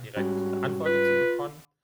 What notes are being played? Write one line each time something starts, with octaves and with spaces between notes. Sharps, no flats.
G#2 G3 C#4 F#4
F4 B4